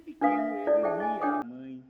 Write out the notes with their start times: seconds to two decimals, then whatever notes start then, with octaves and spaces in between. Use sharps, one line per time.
0.21 D4 A#4 B4 F5 D#6
0.38 E5
0.67 E4 A4 C#5 D5
0.83 G#4 A4 C5 E5 G5 A5
1.00 D#5 G#5
1.21 D4 A#4 C#5 G5 D6 D#6